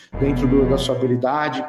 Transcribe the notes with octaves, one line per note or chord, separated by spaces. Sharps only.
F1 B2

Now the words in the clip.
dentro do, da sua habilidade.